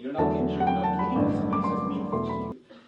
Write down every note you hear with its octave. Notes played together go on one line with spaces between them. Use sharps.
E2 D3 F#3 A3 A5
F#5
G5
A5
B5
A1 G2 D3 G3
D6
C6
E2 B2 A3 C6
B5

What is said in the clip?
you're not injured, you're not bleeding when somebody says mean things to you,